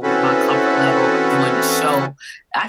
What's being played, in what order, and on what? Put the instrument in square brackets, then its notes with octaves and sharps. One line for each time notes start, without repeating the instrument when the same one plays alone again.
[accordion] E3 C4 C#4 F#4 A4 B4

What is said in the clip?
with my comfort level of doing the show. I